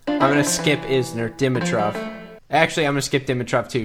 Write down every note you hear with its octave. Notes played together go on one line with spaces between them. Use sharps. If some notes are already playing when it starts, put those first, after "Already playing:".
D4 F4
C4 E4
D4
F3
E3
E3
F3
G3
A3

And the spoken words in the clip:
I'm gonna skip Isner, Dimitrov. Actually, I'm gonna skip Dimitrov too.